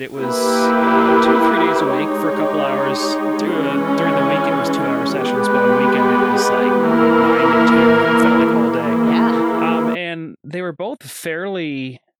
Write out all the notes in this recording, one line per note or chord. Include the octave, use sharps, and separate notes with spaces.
A#3 E4 G4 B4
G#3 D#4 G4 C#5
E3 G#3 C#4
G#3 B3 G4 B4
E3 A#3 E4 A#4
E3 A#3 E4 G#4